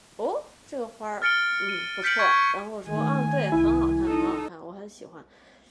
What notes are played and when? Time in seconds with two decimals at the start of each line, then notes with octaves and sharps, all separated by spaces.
1.22 F6 A6 C#7 D7 G7
1.69 D#7
2.03 F6 G6 B6 C#7 D7 F#7
2.19 C#6 G#6
2.88 D#3 A3 G#5
3.52 C2 D#3 E4
4.06 D#4 A4